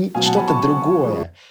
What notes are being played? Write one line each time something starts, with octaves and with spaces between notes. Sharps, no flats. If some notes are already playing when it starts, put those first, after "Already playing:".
B2 F#3 F5 G#5
F#5 A5
G#5 B5
A5 C#6
C#3 F3 G#3